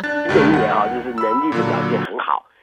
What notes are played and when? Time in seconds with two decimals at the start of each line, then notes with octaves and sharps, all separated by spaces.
0.03 D4 F#6 A6
0.29 C#2 G2 D#3 A3
0.54 F#5
1.18 B5 E6
1.52 A#2 D3 F#3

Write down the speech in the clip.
新的一年啊，就是能力的表现很好，